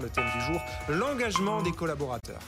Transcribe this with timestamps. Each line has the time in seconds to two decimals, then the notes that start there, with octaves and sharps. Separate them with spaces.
0.17 D#5 F#5 A5
1.36 E3 C6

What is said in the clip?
Le thème du jour, l'engagement des collaborateurs.